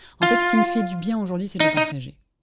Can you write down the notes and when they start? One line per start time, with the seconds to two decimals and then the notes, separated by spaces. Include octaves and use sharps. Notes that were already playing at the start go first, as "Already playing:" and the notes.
0.23 F4
1.60 D#4
1.77 D#4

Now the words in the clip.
En fait, ce qui me fait du bien aujourd'hui, c'est de le partager.